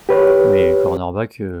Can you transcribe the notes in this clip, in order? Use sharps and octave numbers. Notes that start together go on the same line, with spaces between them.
G4 B4 C#5